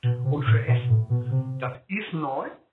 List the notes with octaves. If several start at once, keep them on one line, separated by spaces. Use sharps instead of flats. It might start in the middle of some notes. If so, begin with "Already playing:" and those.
B2
C3
A2
B2
A2
B2
C3